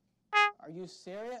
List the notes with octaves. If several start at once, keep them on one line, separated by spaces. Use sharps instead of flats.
G#4